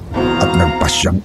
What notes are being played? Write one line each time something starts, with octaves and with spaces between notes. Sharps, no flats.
E2 C4 F#4 F5 A#5